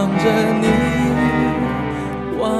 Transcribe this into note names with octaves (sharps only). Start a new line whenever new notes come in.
E3
E3
D#3
C3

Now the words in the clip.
着你，望